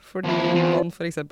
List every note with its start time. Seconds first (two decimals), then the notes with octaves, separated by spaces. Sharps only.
0.24 D#2 F3 C4 E4
0.54 E2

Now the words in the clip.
Fordi man f.eks.